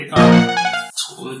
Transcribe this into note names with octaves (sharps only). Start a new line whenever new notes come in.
A#2 F3 A#3 D#5
F#5
F#5
G#5
F#5
F5